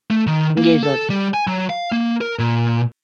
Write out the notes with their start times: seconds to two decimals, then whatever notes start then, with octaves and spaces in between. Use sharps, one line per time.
0.11 A3
0.27 D#3
0.58 A#3
0.83 A4
1.10 G3
1.34 G#5
1.47 F#3
1.70 F5
1.92 A#3
2.21 A#4
2.39 A#2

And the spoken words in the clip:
Nggih Ustaz